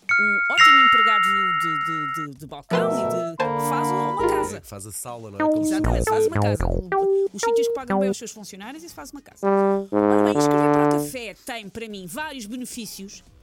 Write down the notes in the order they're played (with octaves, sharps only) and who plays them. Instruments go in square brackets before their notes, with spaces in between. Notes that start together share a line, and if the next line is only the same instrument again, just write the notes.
[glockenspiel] F6 C#7
E6 A#6 C7 F7
[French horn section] B2 A3 A#4 [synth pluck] F3 B4 C6 [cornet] E5
[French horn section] D3 [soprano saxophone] A#3 [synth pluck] C5 G#5 A5 [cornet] B5
[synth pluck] G#1 F4 [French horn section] D#4 G4 G#4 [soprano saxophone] A#4
[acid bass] D#4
A#1
A4
G#2
F1
G4
A#4
G3
[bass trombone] G3
G#2
D3